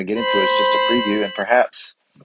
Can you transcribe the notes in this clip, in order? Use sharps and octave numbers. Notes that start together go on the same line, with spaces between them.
C5 B5